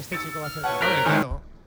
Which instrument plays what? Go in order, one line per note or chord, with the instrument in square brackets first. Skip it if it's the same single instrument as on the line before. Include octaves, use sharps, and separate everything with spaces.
[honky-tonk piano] E6 A6 C#7
[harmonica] F6
[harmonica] B4 C#5 A5 [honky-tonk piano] F#5
[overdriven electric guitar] A#4 [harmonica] C5 C#5 A#5 [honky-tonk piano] F#6 B6 D7
[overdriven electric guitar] C#2 D#3 [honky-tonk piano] G#5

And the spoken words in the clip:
Este chico va a hacer carrera. Hombre, claro.